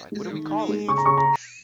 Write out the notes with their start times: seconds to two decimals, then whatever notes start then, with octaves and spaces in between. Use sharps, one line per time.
0.12 G#3
0.30 D#3
0.49 D#4
0.68 G#3
0.88 C#3 C#6
0.98 A#5
1.06 C#3 C#6
1.17 A#5